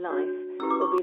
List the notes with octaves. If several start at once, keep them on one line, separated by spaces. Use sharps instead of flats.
D4 F#4 C#5
C#4 E4 G4 B4 E6
D6
C#6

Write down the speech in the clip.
life will be